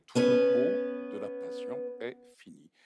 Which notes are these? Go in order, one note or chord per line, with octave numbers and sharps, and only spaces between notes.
B3 C#4 B4